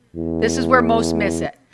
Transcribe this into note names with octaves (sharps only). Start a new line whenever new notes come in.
E2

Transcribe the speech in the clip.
This is where most miss it.